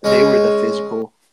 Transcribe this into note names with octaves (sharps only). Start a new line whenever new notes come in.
G#3 C#4 C#5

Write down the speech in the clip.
that they were the physical